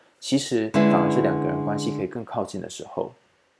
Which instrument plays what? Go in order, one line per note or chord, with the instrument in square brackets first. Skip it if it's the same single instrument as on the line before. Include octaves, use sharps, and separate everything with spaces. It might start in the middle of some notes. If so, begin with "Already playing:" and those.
[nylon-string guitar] D3 G#3 C#4 E4 B4